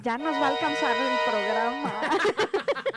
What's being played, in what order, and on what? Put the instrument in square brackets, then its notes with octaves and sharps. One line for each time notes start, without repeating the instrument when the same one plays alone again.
[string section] A#4 D#5 F#5 A#5 B5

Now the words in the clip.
Ya nos va a alcanzar el programa.